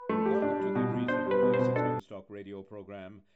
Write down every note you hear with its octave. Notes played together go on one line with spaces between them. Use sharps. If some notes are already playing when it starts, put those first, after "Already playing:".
Already playing: B4
A3
G4
D4
G3
B2
B2
D4 C5
G3 B4
B2
C5
B2
D4 A4